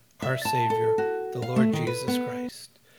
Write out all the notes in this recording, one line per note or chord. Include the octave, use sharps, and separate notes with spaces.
E5
A5
A4
F#4
F5
A3
D#3
B4
B3